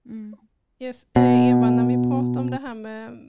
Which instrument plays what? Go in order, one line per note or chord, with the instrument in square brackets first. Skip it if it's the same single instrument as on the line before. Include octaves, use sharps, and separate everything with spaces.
[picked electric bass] B2